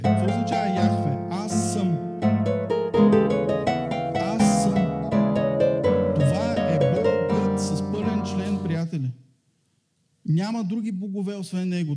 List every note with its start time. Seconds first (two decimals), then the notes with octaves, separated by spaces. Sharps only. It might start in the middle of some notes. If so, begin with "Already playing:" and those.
0.04 G#2 F3 A3 E5 F#5
0.28 F5 G5
0.52 F5 G5
0.76 G#2 F3 A3
1.50 G#2 F3 A3
2.22 G#2 F3 A3 E5 F#5
2.46 B4 C#5
2.70 G#4 A#4
2.94 D#2 C#3 E3 G#3 B3 G#4 A#4
3.12 G4 A4
3.30 B4 C#5
3.49 C#5 D#5
3.67 D#2 C#3 E3 B3 E5 F#5
3.91 F5 G5
4.15 E5 F#5
4.39 D#2 C#3 E3 G#3 B3 F5 G5
4.76 E5 F#5
5.11 D#2 C#3 E3 G#3 B3 D5 E5
5.35 C#5 D#5
5.60 C5 D5
5.84 F#2 D3 G3 A#3 B4 C#5
6.20 C#5 D#5
6.56 F#2 D3 G3 A#3 C#5 D#5
6.81 B4 C#5
6.96 C#5
7.04 A#4 C5
7.29 F#2 D3 G3 A#3
8.02 F#2 D3 G3 A#3